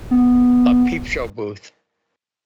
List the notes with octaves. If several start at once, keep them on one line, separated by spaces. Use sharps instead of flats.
B3